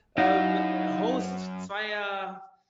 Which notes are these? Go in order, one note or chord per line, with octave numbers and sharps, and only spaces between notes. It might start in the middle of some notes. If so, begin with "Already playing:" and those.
F#2 D#4 E4 F5 F#5 A#6